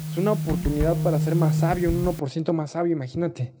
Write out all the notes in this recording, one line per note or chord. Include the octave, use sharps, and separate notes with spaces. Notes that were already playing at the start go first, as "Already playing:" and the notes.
Already playing: D#3
F3
D#3
D#3
D#3
C#3
D#3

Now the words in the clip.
Es una oportunidad para ser más sabio, un 1% más sabio, imagínate.